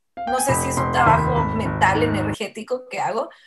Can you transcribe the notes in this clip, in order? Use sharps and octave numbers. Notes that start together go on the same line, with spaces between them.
F5
G5
G#5
F1 B5
F1 C6
C6
D#2 B5
G#1 B5
G#1
G#2